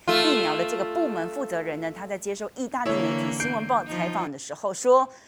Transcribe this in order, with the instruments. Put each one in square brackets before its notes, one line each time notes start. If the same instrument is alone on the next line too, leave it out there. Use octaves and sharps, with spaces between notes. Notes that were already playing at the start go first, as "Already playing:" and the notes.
[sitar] A3 F4
[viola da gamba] D3 E3 A#3 [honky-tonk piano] E4 C#5
[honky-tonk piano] G6 C7 D7
[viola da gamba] F3 D#4